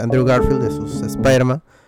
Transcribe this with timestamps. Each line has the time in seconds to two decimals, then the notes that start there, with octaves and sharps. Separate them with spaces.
0.10 D2 C#5
0.37 C#3 G#3 A4
0.64 D2
0.91 C#3 G#3
1.19 A2